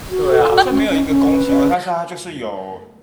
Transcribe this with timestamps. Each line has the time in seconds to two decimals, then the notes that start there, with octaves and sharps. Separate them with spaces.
0.11 F#4
0.30 A4
0.49 F#4
0.69 C#4
0.88 C#4
1.08 C#4
1.27 B4
1.46 C#4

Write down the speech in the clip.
对啊。这没有一个公协会，但是它就是有，